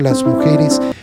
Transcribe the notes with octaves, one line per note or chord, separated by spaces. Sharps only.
C4
E4
D4
D4
C4